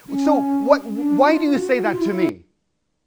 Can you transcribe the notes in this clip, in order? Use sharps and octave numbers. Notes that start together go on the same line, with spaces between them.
C#4
D4
F4
F#4
E4
F4
E4
F4
E4